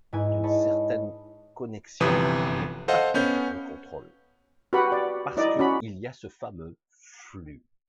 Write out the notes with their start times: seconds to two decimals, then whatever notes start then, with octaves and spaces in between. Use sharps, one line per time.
0.13 G#2 E4 B4 G#5
0.43 C#5 D#5 A5 B5
2.00 G1 C3 E3 F3 B4 D#6
2.88 A4 C5 D#5 F5 F#5
3.14 B3 C#4 G6
4.73 F#4 G4 B4 F#5 B5
4.92 D5
5.37 D#4 E4 D5 D#5
5.59 C#4 F#4 B5